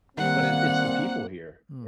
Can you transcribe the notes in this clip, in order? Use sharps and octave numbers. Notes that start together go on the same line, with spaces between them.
D#3 G3 A#3 C4 F#5